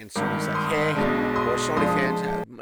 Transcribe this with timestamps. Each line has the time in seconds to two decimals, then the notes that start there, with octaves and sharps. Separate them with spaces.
0.16 G#1 G2 D#3
0.55 C6 D#6
0.96 B1 B2 G#3 D4
1.36 C6 D#6
1.77 F3 G#3 D4 C6 D#6